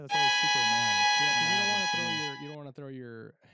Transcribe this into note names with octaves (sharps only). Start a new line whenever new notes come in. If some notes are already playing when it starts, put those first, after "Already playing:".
G#5 B5